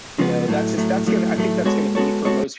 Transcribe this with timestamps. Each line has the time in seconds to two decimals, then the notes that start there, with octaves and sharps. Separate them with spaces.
0.19 C#3 F3 G#3 B3
0.48 A2 F#3 A3
0.77 A2 F#3 A3
1.07 A2 F#3 A3
1.36 A2 F#3 A3
1.65 G#3 B3 F#4 A4 C#5
1.95 G#3 B3 F#4 A4 C#5
2.25 G#3 B3 F#4 A4 C#5